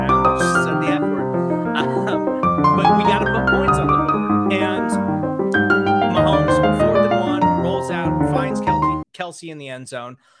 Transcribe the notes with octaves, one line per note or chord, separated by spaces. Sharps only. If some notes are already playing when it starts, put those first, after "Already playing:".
Already playing: C2
C3 D6
C4 D#6
F3 G6
C3 F6
D#3
D4
G3
C3
F3
D#4
A#3
C3
G3
D#4
C4
F2 D6
D3
C6
F2
G#3 G#5
C2 A#5
C3
G6
C2
G3 F6
D2 D#6
D3
D6
D#4
D#6
G#3
G#2
G3
D#4
A#3
G2
D#3
C4
G3
G#2 G6
G3 F6
G#2 G5
A#3 F5
D#2 D#5
D3 D5
D#2 C5
G#3 F5
A#2 D#5
G#3 D5
A#2 F5
D4
F2 A#5
C3
C4
F3
D#2
D3
C4
G#3
D#2 A#5
D#3 C6